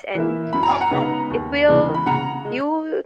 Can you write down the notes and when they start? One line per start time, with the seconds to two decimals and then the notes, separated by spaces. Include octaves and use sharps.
0.15 E3 A#3 E4
0.53 F#2 B5
0.63 A#5
0.71 G#5
0.81 F#5 A#5
0.91 C#3 G#3 B3 D#4
1.30 D#2
1.68 C#3 E3 G#3
1.94 B5
2.06 C#3 F#5 A#5
2.45 G#3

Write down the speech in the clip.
and Yes. it will you